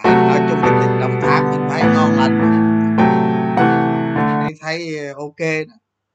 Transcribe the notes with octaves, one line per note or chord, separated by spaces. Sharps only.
C3 F#3 A3 F#4
B2 G3 B3 A4
D3 G3 B3
A2 E3 B3 F#5
A2 E3 A3
C3 F#3 A3 G5
C3 E3 A3 F#5
D3 A3